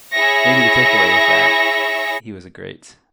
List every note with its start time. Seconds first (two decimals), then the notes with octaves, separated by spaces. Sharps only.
0.13 E4 G#4 C#5 E5 A#6 C#7